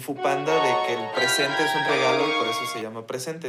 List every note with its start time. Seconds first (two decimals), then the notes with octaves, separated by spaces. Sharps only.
0.17 F#4
0.47 F#4 A4 C#5 D#5 A#5 C#6
1.13 E4 F4 G4 F6 G6 B6
1.46 G5 A#5 G#6
1.87 D#4 A#4 E5 F5 D6 D#6
2.20 F5 C#6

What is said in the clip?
Fu Panda de que el presente es un regalo y por eso se llama presente.